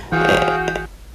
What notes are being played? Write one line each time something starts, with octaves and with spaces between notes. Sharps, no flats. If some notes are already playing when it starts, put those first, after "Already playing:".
E3 F#4 G#4 F5 G5 G6